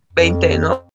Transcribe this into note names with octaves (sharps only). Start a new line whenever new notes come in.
F2